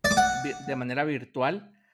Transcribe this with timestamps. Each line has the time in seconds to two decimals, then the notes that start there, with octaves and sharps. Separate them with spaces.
0.05 D5
0.11 D6
0.17 F#5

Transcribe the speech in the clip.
de manera virtual